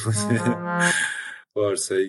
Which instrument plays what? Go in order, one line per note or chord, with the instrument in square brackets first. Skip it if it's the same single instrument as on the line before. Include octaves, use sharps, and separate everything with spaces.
[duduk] G#3
F3
F3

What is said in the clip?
بود. بارسایی